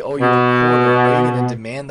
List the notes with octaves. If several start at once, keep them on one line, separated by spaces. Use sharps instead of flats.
B2